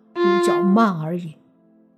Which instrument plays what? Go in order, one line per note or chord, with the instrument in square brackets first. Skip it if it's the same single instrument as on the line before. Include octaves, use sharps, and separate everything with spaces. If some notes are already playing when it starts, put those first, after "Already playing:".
[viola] F4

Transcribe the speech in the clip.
比较慢而已。”